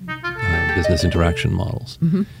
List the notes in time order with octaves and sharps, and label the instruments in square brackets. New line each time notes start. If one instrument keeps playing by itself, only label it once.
[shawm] D#4
F4
A4
[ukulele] G4
G4
D#5
D5
A4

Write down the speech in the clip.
uh, business interaction models. Mhm.